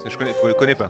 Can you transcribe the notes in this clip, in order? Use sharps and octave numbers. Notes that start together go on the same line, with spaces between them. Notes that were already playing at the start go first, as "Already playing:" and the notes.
Already playing: C#5
C3
F3 C5
C3
G#3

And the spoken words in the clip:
Je connais, je le connais pas.